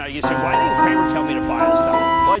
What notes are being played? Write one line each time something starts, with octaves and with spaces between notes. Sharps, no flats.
C3
A#5
D#4
E4
B5